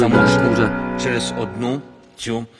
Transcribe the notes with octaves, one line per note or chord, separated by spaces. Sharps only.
B1 C#4 G#4 A4 B4 F6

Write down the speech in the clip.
jediné stvůře.